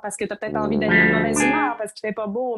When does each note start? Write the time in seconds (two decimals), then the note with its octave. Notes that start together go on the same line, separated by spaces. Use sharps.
0.48 D2
0.88 F3 G3
1.36 D4 G#4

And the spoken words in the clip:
parce que tu as peut-être envie d'être de mauvaise humeur, parce qu'il fait pas beau,